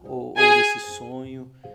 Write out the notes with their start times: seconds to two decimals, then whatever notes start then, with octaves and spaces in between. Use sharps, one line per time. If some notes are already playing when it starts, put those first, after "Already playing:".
0.37 G#4 G#5